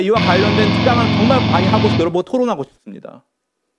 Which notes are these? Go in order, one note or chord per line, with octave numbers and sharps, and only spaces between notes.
F2 A2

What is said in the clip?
이와 관련된 특강을 정말 많이 하고 싶고 여러분 토론하고 싶습니다.